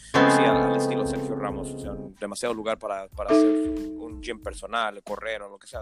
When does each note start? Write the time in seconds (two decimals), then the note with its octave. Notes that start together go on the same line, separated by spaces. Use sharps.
0.14 C#3 F3 G#3 A3 B3 C4
3.29 D#4 A4 E5 D6